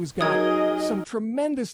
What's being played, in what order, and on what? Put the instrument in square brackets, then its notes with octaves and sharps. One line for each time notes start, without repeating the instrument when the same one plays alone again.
[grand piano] F#3 D#4 A#4 [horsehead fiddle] G#4 D#5 [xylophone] D#6 G#6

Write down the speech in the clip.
has got some tremendous